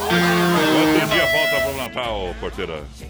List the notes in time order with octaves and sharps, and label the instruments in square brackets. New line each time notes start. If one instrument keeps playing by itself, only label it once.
[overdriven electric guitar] F3
D#3
E5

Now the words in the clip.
Hoje nós Quantos temos- dias falta para o Natal, porteira?